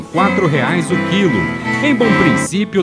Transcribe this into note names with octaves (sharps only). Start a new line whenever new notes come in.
F#2 F#3 B3 C5
C3 E3 A3 C5
G2 E3 G3 C4 E4 B4
E2 B2 A3 E4
B2 A3 E4 A4
F#2 D3 A3 C4 E4 G4